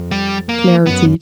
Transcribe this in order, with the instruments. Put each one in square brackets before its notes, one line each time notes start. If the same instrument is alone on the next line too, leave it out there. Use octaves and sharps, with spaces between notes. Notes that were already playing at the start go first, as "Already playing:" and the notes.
Already playing: [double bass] F2
[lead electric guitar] G3
A#3
[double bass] F#2 [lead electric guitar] B3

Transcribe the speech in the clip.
clarity.